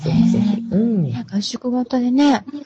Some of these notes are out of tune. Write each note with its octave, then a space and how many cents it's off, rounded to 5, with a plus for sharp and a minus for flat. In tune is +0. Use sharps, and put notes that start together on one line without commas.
A#3 -20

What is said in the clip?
ぜひぜひ。うん。ね合宿型でね、